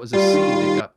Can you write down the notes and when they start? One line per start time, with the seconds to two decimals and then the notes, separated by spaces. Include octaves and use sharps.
0.13 G3 F4
0.33 D#3
0.53 G3